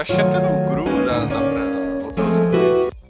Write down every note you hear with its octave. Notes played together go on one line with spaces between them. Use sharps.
D#3 F#3 A3 F4 C#5
G#3 A#3 C#4 D#4 A#4 B4
A2 D3 D#4
A#3 C#4 A#4 C#5 D5
F3 G#3 A3 C4 A4
E4 F#4 G4 B4